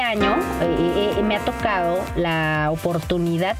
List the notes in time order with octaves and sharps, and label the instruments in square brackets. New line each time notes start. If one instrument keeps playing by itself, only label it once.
[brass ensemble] B1 F2 [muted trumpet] A#3 [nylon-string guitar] C4 [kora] F4 D#5